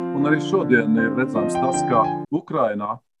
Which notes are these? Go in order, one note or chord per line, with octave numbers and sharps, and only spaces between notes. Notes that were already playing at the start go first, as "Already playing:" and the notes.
Already playing: F3 C4 F5
D3
D3
C4
F3 D#5
G5
D3 G5
G5
G#5